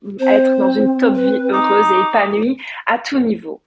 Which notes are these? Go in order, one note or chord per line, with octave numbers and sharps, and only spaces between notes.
C4 C5
B4
D#4 D6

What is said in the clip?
à être dans une top vie heureuse et épanouie à tout niveau.